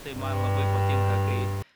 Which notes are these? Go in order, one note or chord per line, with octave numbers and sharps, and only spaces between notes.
G2